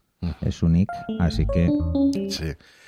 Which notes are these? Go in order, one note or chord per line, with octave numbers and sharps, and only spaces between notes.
F5
A3
G#1
C#5
D4
E2
C#4
G3